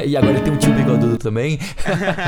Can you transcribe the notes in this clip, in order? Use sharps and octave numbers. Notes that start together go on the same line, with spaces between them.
A2 G#3 D4
D3 A3 C#4